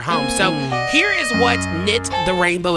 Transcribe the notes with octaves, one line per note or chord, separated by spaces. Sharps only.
A#3 C4 G#5
D5 D#5 F#5 D6
F#2
A4 C5 G#5